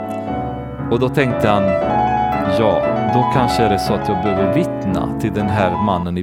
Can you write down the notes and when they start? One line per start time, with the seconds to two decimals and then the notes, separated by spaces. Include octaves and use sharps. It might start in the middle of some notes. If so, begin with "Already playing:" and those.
Already playing: G#2 F#3 A3 C#4 E4 E5 F#5
0.10 E5
0.27 C#2 B2 F#3 B3 D4 F#5
0.78 C#2 C#3 G#3 B3
1.20 E5
1.30 E2 C#3 F#3 D5
1.43 E5
1.55 D5
1.68 E5
1.81 C#2 B2 A3 E4 F#5
1.90 G#5
1.98 F#5
2.07 G#5
2.17 F#5
2.32 C#3 G#3 D4 E5
2.45 D5
2.58 D5
2.71 D5
2.83 B2 A3 E4 E5
2.96 F#5
3.09 G#5
3.22 B5
3.34 C#2 C#3 F#3 G#5
3.42 F#5
3.50 E5
3.58 F#5
3.86 C#3 G#3 C#4 E4
4.02 G#5
4.14 F#5
4.26 E5
4.36 B2 G#3 C#4 E4 D5
4.88 C#2 C#3 E3 A3
5.40 B2 A3 E4 F#5
5.49 A5
5.56 G#5
5.74 B5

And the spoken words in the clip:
Och då tänkte han, ja, då kanske är det så att jag behöver vittna till den här mannen i